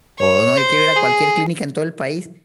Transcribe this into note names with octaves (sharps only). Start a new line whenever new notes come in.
C#5
C5
G#4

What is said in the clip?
O no, yo quiero ir a cualquier clínica en todo el país.